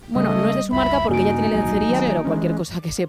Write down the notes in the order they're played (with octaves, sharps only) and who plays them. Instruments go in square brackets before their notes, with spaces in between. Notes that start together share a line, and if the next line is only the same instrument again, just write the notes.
[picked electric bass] C#3 [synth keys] G3 [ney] A3 [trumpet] D#5
[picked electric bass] F#1 C#2 [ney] E5 [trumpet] B5
[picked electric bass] G2 C#3 [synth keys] A#3 F#4 D7 [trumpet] D#4 [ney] G#5
[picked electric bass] D1 B1 F#3 [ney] G#5
[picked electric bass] D#3 F#3
[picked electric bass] E3 C#4 [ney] G#3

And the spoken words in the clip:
Bueno, no es de su marca porque ella tiene lencería, pero cualquier cosa que se